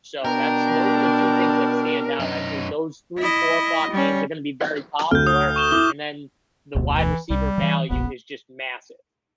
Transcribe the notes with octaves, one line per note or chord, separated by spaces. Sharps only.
B2 D4 A#4 G5
F#2 D#4
E4 D#5
G3 C#4
D2 F6 G6
D#6
C#6 E7 G7
E4 D6 G7
F1 D2 B2
E3
C2 G3
E3 F3
E1 A#1 B3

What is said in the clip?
So that's those are the two things that stand out. I think those three, four o'clock games are going to be very popular. And then the wide receiver value is just massive.